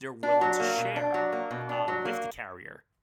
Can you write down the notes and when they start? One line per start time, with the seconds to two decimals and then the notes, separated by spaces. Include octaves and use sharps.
0.23 D4
0.41 F#3
0.60 A#3
0.78 B2
0.96 D4
1.14 F#3
1.32 A#3
1.51 B2
1.69 D4
1.88 F#3
2.05 A#3